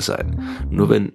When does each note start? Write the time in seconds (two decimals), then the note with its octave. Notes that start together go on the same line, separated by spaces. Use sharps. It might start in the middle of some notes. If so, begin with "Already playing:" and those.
0.22 D#2 A#2
0.38 C4
0.59 C#2
0.76 D#3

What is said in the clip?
sein. Nur wenn